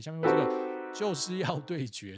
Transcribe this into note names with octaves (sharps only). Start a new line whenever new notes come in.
C4 D#4 F#4 G4 A4 B4